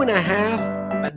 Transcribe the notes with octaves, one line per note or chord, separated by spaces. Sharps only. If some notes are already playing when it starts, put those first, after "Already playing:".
Already playing: G1 G2 G3 E5
G1 G2 G3
G1 G2 G3 B3 E5
G3 E5